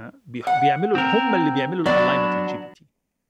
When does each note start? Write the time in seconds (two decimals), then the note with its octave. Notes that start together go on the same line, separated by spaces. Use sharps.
0.47 F#5
0.95 C4 A#4
1.86 F#3 B3 D4 D5